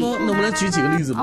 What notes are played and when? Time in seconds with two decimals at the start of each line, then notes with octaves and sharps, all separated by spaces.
0.10 C5
0.30 D#4
0.51 D#4
0.71 G4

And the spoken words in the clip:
那我们来举几个例子吧。